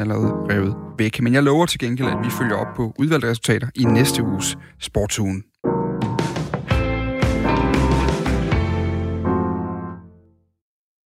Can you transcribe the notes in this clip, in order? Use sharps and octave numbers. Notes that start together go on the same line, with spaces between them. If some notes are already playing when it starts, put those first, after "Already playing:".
F2 D#3 G#3 D#4
G#1 G#2 F3
F2 C#3 F3 A#3 C#4
C#2 C3 D#3 F#3 A#3
C#2 C#3 F3 C4 D#4
G#2 F3 C4 F#4